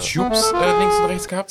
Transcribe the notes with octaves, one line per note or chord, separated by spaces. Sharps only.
B3
A3
A4
F4
G#4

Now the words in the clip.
Tubes äh, links und rechts gehabt.